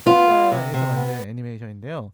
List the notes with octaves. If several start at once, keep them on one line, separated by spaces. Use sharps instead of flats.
B3 F4
B3
C3
C3
B3